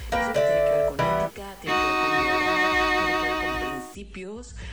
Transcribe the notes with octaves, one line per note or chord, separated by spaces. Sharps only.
A#3 B4 G5
D3 D5 E5
E3 G3 B3 E4
D#4 F#4